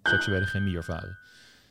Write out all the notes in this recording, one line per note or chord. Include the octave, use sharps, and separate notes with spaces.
F#6 G6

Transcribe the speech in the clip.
seksuele chemie ervaren.